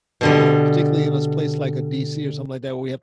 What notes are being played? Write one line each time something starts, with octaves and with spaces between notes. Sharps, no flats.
B2 D3 G3